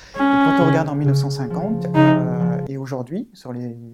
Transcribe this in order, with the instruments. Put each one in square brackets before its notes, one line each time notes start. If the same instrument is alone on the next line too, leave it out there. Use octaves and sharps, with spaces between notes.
[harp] G#3 [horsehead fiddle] C#4
[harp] C#3
C#3
F3
[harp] C#3 [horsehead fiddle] D#4
[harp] F3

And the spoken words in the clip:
Et quand on regarde en 1950 euh, et aujourd'hui, sur les,